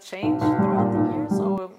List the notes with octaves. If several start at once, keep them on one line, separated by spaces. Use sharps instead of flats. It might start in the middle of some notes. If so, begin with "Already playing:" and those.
B1
B1
G3
A#2
B1
B1
G3